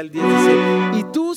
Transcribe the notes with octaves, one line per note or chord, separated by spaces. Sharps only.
F#3 B3 D4 F#4 B4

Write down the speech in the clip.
al 10 dice, y tú